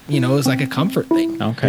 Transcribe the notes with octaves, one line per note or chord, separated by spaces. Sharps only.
E4
C4
C4
E4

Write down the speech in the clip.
you know it was like a comfort thing. Okay.